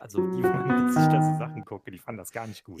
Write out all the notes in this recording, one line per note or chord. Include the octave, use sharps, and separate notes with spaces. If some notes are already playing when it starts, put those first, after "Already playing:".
F#3
F#4
B3
D#3